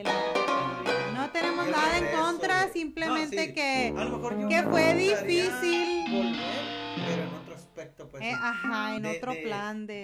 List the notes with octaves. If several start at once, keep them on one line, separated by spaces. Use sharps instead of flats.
E3 B3 D#5 G#5 A#5
G4 C5 D5
C#4 F4
G#4 B4 C#5 G5
C#4 D4
G#3 A#3
D2
G#3
A1
F#1
G#5
A#3
D4 F5
C3 F3
F6
C4